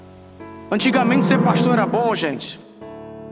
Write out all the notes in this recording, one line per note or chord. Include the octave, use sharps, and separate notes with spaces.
D#3 F3 G3 G#3 A#3 B3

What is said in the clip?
Antigamente ser pastor era bom, gente.